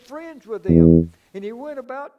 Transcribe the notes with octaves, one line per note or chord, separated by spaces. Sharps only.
E2